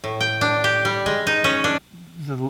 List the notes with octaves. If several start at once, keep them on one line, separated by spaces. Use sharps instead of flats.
A2
G5
D4
G4
G3
G#3
D#4
C#4
D4